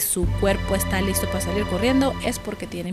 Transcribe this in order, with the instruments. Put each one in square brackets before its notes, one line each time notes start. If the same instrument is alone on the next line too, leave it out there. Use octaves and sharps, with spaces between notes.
[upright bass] G1 [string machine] F2 D5 B5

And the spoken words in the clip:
su cuerpo está listo para salir corriendo, es porque tiene